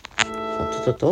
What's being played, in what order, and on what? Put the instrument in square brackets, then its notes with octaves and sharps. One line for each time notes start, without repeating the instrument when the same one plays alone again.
[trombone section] A1 G#2 A3 [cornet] E5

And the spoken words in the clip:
おっとっと。